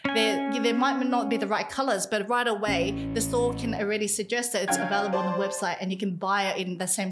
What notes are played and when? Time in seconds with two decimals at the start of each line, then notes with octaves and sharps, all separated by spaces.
0.05 C#4 G#5
2.68 A1 C#4
4.68 D3 F#3 C#4 F5 G5 G#6
5.13 C5 D5 A5 C6